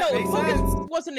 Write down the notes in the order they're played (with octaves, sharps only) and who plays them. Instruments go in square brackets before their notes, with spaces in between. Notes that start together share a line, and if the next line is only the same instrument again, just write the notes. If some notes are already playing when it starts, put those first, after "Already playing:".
[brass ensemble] F#2 F#3 G#3 [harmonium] C3 E4
[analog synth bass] F1